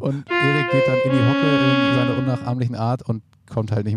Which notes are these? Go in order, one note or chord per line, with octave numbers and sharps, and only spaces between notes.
F4
C5
C#4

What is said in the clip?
Und Erik geht dann in die Hocke in seiner unnachahmlichen Art und kommt halt nicht